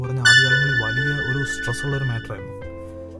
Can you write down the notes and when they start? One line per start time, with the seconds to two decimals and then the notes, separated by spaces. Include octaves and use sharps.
0.25 F#6 A6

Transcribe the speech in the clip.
പറഞ്ഞ ആദ്യകാലങ്ങളിൽ വലിയ ഒരു സ്ട്രെസ് ഉള്ള ഒരു മാറ്ററായിരുന്നു.